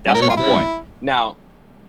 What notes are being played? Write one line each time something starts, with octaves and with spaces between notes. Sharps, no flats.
C#4
A#4
C#5
F4
E4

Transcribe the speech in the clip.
That's my Mhm. point. Now,